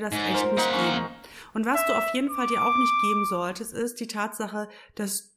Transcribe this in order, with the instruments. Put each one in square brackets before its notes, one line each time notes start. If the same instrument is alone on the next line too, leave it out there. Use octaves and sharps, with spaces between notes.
[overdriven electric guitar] G#2
[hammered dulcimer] A#4 C5
[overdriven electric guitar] A#3 F#5 [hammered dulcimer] D#4
[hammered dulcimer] C#4
[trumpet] E5
D6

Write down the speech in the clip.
das echt nicht geben. Und was du auf jeden Fall dir auch nicht geben solltest, ist die Tatsache, dass